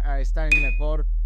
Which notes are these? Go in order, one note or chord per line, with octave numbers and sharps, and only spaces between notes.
D#7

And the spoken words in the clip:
estar en mejor